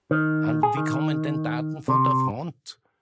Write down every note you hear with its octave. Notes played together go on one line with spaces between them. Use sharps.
D#3
G#4
D#3
C3